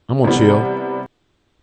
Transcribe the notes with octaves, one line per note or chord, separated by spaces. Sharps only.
C3 E3 G3 B3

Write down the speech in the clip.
I'm gonna chill.